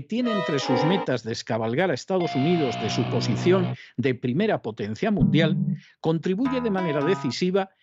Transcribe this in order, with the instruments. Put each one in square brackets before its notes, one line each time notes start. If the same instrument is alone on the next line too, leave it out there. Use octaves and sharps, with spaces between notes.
[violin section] B4 D#5 E5
B3 C4 D4 G#4 A#4
[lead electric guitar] B1 F5
[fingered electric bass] D3 E3 F#3 G3
[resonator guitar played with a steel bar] E2
E4
C#3